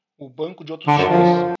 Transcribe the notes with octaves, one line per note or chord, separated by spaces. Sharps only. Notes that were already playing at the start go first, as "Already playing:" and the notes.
D3
F#2
F3